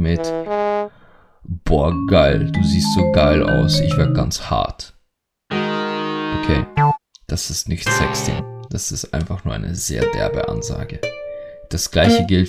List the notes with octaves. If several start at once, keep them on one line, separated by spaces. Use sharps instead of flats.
E3
G#3
C#4
D#3
G#3
A5
C5
D4
D#3
C#5
C3
D#4
D#3 G#3 F#4
D3 A5
C#2 A#2 G4 C5 A5 D6
A#4
D5
A#3